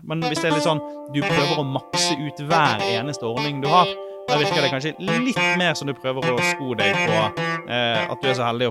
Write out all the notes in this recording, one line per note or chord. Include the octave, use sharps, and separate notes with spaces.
B3
E4
D4
G3
E3
F3
F3
G3
F3
G3
A3
G3
B3
A3
G3
F3
E3
F3
E3
F3
G3
F3
E3
F3
E3
F3
G3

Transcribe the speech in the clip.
Men hvis det er litt sånn du prøver å makse ut hver eneste ordning du har, da virker det kanskje litt mer som du prøver å sko deg på eh, at du er så heldig